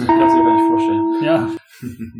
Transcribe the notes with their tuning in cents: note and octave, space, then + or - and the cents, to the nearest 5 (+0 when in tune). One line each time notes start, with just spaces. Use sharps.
E4 +0 A#5 +0